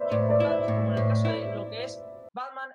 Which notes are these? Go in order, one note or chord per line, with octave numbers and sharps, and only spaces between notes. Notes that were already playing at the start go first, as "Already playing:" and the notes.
Already playing: B4 C5 D5 E5
A2 D5
D5
E4
E5
A2
A2
E4